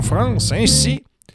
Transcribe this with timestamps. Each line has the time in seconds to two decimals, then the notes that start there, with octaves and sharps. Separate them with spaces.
0.01 A#1 G#2
0.65 D2 C4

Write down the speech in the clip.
France. Ainsi,